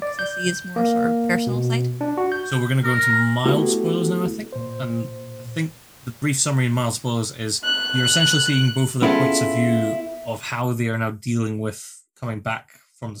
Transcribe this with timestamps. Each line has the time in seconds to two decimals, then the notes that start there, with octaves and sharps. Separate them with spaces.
0.02 D5
0.19 G6
0.76 A#3
1.47 B2
2.01 D4
2.17 F#4
2.32 G6
2.84 A#4
3.46 A3 B3 E4 F#4 G4 A4
4.52 A#2 C5
7.64 F#6
9.02 B3 C#4 E4 F4 G#4 A4